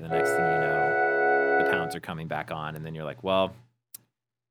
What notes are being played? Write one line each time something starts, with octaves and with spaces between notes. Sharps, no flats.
C#2 C#3 E5 F#5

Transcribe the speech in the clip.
The next thing you know, the pounds are coming back on. And then you're like, well,